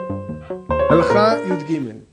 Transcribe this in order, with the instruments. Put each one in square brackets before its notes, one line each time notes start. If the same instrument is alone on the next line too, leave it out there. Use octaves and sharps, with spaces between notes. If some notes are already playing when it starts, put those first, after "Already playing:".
Already playing: [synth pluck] F#3 [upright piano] C5
[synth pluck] G2
D#2
F#3
[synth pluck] D#2 [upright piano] C5
[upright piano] C#5
[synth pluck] D#2 [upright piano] C5
[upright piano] B4
[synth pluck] A#2 [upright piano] A#4
[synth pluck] D4
D4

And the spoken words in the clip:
הלכה י"ג